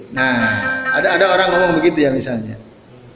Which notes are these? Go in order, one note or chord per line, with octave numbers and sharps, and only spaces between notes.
C4
C4
C4
C4
F#4
F#4
C4